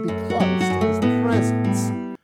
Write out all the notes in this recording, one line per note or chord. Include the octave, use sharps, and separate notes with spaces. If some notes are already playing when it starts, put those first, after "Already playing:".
Already playing: A3
F#2
F#4
F#3 G4
F#4
F#2
A3
A2 B3
A2
G3